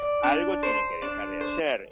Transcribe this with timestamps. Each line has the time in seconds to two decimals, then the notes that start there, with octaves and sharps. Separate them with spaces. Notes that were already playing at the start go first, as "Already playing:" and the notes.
Already playing: D5
0.24 D4
0.63 C5
1.02 D4
1.41 C5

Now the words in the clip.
algo tiene que dejar de hacer.